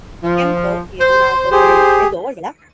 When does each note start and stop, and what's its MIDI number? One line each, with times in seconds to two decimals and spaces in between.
0.24 0.81 53
1.01 1.50 72
1.52 2.07 67
1.52 2.07 68
1.52 2.00 72